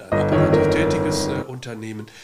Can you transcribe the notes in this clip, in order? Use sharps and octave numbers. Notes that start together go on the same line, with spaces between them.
G1 D#5
F2 D#3 C#5
G1 A#4